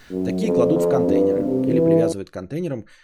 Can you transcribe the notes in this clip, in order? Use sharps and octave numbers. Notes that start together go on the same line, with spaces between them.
F#2
F2
F2
G2
C3
E3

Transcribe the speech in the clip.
такие кладут в контейнеры или привязывают к контейнерам,